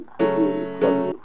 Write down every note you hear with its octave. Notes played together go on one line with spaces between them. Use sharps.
C#3 F#3 A3 C#4
C#3 F#3 A3 C#4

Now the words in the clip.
Que Dieu soit loué.